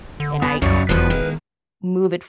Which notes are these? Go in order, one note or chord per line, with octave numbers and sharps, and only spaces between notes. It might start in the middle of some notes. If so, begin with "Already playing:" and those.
D3
B3 G#5
C2 F#2 C#3 C#5 D5
E1 E2 B2 F3 B4
D#3 G#3 A#3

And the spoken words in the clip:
and I move it.